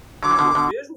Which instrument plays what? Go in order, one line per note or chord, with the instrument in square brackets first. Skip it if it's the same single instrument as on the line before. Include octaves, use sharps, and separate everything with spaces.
[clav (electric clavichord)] D3 F#3 [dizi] D6
[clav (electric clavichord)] E3
B2 D3
B2 D3